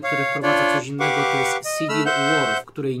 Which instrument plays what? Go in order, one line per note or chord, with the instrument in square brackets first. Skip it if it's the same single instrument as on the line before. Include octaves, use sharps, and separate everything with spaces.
[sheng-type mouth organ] C#5 F5
D4 F4 C#5 D5
G4 B4 F5 F#5 C#6 D6
D#5
A3 B5 E6 F6
C5 E5 F#5 G6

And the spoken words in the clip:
który wprowadza coś innego, to jest Civil War, w której